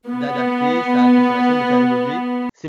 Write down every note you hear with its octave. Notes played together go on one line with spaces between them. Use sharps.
B3